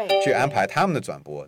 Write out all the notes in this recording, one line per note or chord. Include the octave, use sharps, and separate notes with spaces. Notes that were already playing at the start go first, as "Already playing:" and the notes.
G4 D5 G5 D7 G7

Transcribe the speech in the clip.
去安排他们的转播。